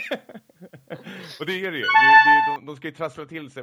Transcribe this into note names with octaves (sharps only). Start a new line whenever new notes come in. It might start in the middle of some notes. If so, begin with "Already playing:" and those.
F#6
C#6
A5